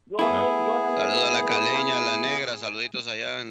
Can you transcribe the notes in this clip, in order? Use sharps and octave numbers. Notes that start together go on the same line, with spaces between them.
A3 B3 E4 G#4